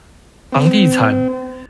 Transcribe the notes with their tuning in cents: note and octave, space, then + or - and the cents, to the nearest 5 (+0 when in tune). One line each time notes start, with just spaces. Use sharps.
C4 -35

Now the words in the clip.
房地产。